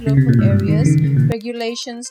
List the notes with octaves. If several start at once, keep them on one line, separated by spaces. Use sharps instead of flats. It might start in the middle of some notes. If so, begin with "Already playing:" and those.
C#3
C3
A#2
G#2
G2
D#3
C#3
D#3
C#3
A#2